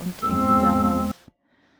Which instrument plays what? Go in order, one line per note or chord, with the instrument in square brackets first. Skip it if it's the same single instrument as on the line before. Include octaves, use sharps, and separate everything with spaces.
[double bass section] E2 G#3 C4 [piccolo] E6